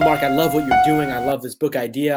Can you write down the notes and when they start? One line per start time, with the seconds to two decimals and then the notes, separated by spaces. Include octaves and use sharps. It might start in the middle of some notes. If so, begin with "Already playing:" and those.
0.01 F5
0.71 F#5